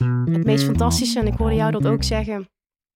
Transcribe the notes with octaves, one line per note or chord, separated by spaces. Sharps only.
B2
E3
C#3
E2
A#3
A#1
C#2
D#3
C#3
C2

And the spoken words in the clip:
Het meest fantastische, en ik hoorde jou dat ook zeggen